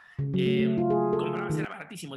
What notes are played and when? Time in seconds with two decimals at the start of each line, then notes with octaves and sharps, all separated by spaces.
0.19 C#3
0.34 F#3
0.46 A3
0.59 A3
0.78 F4
0.90 G#4
1.13 A4
1.50 D#3